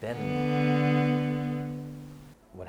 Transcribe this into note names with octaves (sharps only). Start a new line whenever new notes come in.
D3 B3